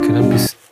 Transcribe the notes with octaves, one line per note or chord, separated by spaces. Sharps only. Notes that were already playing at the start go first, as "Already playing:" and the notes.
Already playing: D4 F4
B2 G3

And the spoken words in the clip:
können, bis